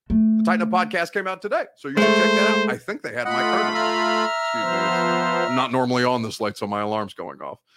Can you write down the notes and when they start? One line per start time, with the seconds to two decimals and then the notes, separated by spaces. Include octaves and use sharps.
0.10 A3
1.97 G#3 A3 C5
3.25 A3 F4 D#5 F#5 B5
3.75 E5 A#5 F6
4.61 F3 B3 C5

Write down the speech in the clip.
The Tighten Up podcast came out today, so you should check that out. I think they had Mike Herndon on. Excuse me, it's I'm not normally on this late, so my alarm's going off.